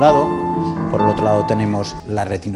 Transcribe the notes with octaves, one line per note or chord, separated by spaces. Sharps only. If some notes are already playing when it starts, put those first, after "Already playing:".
Already playing: F1 D3 C6
F3 A5
F2
E3
G#1
G#1 A5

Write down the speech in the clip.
lado, por el otro lado tenemos la,